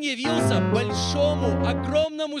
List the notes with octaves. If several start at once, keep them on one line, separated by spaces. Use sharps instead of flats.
A#2
G#2 C3
F#3
G#3
F2 C4
C#4
C#4
C4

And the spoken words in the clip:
явился большому, огромному